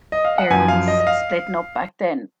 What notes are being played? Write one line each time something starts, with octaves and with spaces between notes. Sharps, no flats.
D#5
F5
F#5
F#2 F3 G#5
F5
D#5
D#5
F5